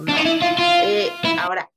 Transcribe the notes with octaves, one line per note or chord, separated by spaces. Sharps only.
D4
D#4
E4
F4
F4
E4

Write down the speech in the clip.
¿no? Eh, ahora,